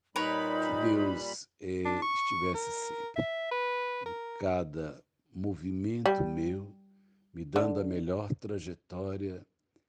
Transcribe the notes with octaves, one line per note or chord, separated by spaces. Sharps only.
A#2 G3 D#4 A#4 B4 C#5 B5
D4
C#6
A#4
E5
B4
A#4
G3
D3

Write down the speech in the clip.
que Deus é, estivesse sempre, em cada movimento meu, me dando a melhor trajetória